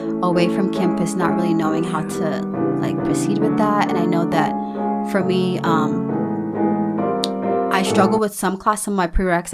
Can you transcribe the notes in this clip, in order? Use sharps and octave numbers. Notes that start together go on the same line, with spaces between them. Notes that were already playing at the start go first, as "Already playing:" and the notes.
Already playing: E3 A3 C#4
E3 A3 C#4
G#3 C#4 E4
G#3 C#4 E4
D#3 G3 B3
D#3 G3 B3
C#3 E3 G3 B3 D4
C#3 E3 G3 B3 D4
D3 F#3 A3 D4
D3 F#3 A3 D4
G#3 C#4 F4 G#4
G#3 C#4 F4 G#4
C#3 F#3 A3 C#4
C#3 F#3 A3 C#4
A2 E3 G#3 B3 D#4
A2 E3 G#3 B3 D#4
G3 C4 F4 A#4 D5
G3 C4 F4 A#4 D5
B2 G#3 B3 E4 A4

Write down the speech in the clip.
away from campus, not really knowing yeah. how to like proceed with that. And I know that for me, um, I struggle with some class, some of my prereqs.